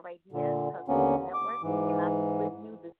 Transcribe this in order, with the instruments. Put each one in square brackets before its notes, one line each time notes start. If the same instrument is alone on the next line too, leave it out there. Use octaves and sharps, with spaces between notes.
[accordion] A#2 D3
D#2 D3 A#3 B3 C#4
D6
G#2 E3